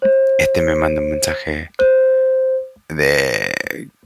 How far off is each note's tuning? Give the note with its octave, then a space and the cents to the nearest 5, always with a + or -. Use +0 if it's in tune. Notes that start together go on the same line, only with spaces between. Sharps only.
C5 +35
C5 +0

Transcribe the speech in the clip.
este me manda un mensaje de